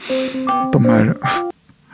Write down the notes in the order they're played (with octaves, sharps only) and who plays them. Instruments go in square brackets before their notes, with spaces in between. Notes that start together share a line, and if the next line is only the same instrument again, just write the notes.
[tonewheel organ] C4 [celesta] C5
[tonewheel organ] C4
[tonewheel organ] B3 [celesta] G5 D6
[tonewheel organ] C4
[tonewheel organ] D4 [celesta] C5
[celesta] G5 D6
[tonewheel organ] F4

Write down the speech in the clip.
att de här